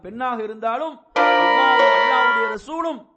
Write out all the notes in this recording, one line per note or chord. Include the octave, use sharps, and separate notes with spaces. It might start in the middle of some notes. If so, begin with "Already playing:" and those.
F3 D4 A#4 B5
A3 C#5